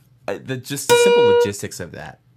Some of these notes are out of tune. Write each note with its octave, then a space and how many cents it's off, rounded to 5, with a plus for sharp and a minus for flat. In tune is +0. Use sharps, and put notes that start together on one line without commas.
A#4 +45